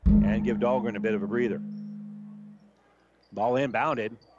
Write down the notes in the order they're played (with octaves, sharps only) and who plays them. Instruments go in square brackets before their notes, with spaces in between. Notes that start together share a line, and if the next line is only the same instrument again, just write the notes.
[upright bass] D#3 G#3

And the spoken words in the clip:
and give Dahlgren a bit of a breather. Ball inbounded